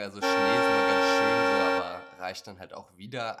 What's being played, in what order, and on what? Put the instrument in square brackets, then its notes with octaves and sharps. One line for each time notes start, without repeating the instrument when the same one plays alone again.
[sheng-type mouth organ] C#4 A#4 G5 A5